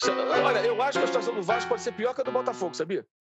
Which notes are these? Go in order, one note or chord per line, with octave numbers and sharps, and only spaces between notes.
C4 F#4 B4 D#6
D3 B3 G4 B4 D5 F#5
F3 F#3 C#4 F4 C5 F5
F2 F#4 F#5 G5 F6
B2